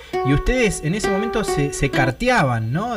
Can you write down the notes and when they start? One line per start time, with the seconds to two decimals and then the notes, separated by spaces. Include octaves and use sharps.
0.13 F#4
1.04 G4
1.48 F#4
1.93 E4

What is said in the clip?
Y ustedes en ese momento se, se carteaban, ¿no?